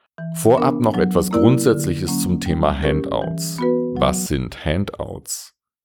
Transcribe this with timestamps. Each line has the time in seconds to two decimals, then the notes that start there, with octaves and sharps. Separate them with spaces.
0.18 E3
0.56 B3 D4 A#4
0.94 F#3
1.31 A#3 E4 A#4 D5
1.69 D3
2.07 F#3 A#3 C#4
2.46 G3
2.83 C#4 G4 A#4
3.22 E3
3.58 B3 F#4 B4
3.97 F#3